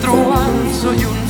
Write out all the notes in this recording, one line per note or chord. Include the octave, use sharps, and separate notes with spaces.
G3 C4 F4
F3
A#3 G4
F3
A#3 F4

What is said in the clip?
truán, soy un